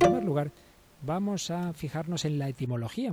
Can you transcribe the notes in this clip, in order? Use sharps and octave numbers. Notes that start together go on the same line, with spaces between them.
F4 D5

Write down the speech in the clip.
primer lugar, vamos a fijarnos en la etimología.